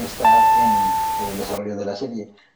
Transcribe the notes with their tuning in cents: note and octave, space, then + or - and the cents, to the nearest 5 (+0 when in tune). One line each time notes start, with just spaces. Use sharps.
A5 +10